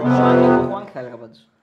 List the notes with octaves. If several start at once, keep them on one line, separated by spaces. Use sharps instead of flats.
F2 C3 B3